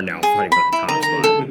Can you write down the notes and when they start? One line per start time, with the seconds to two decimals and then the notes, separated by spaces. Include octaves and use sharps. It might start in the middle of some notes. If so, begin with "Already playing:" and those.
0.23 G#4
0.52 B5
0.73 E4
0.89 A#5
1.03 A#5
1.24 A4